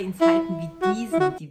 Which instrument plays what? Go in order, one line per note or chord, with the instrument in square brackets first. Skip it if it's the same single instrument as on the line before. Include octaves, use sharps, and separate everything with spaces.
[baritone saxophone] E4
F#4
E4
F#4